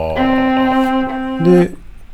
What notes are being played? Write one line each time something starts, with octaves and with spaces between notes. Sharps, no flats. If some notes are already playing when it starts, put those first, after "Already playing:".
C4
C4